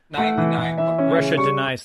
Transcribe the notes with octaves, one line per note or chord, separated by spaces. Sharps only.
A3 F#5
E3
E3
E3 E5
C#4
C#3
G3 C#6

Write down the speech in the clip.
99.9 Russia denies